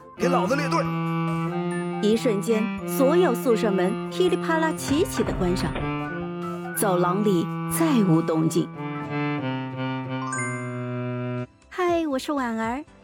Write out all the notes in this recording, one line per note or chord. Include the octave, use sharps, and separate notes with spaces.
F3
E3
F3
E3
G3
F3
F3
F3
C3
C3
D3
F3
E3
D3
D3
C3
C3
C3
B2